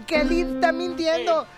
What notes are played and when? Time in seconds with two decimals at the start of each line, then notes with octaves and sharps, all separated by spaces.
0.15 C4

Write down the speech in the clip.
Kelly está mintiendo.